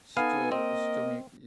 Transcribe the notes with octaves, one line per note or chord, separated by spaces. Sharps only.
B3 D#4 A4 F5 G#5
A#3 C4 A#4 D#5